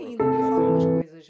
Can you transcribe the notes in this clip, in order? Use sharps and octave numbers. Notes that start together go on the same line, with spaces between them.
C3 A4
E3